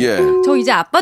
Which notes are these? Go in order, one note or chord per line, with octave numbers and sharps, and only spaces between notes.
F#4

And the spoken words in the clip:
예. 저 이제 아빠